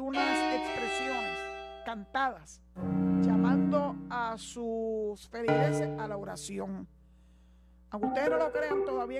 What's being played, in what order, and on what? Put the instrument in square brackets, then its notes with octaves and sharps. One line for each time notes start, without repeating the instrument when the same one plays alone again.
[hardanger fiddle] D#4 F#4
G4 E5
[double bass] F#2 D#3
[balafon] D3 D4 A4 A#4 D#5 G5
[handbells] C4
B4
B4
G4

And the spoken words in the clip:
unas expresiones cantadas llamando a sus feligreses a la oración. Aunque ustedes no lo crean, todavía